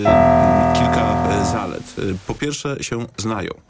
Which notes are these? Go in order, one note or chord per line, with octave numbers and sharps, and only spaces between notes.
E1 E5